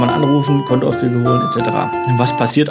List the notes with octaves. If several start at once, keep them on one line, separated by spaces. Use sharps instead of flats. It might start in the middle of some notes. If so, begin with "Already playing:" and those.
Already playing: D4 E4 B5
F4
G4
D4
F4
E4 D6
F4 A5
F4
D4